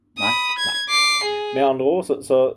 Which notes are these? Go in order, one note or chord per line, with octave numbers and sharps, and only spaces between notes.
B5 D#6
G#6
D6 C7
G#4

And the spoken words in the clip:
Nei. Nei. Med andre ord så, så